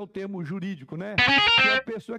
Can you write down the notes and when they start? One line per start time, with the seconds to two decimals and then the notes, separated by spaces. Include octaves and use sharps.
1.19 B3
1.28 C#4
1.38 G#4
1.48 A#4
1.58 C4